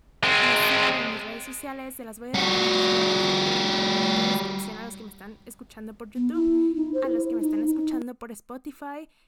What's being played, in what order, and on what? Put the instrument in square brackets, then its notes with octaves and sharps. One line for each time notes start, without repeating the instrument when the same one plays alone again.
[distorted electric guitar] G#3 C4
G3 F#4
[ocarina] B3
E4
D#4
C5
E4
D#4
D#4